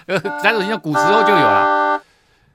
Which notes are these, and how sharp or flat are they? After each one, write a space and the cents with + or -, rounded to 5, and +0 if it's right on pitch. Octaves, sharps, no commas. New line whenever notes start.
D4 +0 F#5 -45
D4 +20 G4 +0 F5 -20